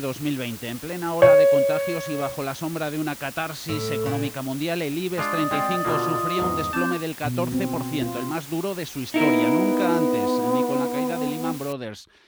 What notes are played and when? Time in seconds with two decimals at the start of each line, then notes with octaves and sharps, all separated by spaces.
1.22 C#5
3.69 A2
4.06 A#2
5.18 G#3 D4 F4 D5 D#5
5.51 G#3 C4 F4 G5
5.85 B2 D3 A#3 F4
6.39 E2 G#2
6.73 C4 D4 A5 G6
7.24 B2
7.52 C4
8.02 F4
9.14 B3 D#4 E4 A#4